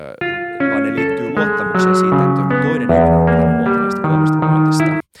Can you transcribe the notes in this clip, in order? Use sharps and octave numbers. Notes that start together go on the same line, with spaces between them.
F4
C#4
A4
G#3
F#3
C#3
B3
E2
A#3
G3
D#3
D#3
E4